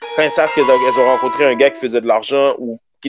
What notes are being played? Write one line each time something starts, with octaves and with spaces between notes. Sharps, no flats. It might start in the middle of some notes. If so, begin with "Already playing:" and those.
A#4 G#5
C5 A#5 F6
B4 C#5 B5
E4 E5 B5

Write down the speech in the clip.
Quand elles savent qu'elles ont, ont rencontré un gars qui faisait de l'argent ou qui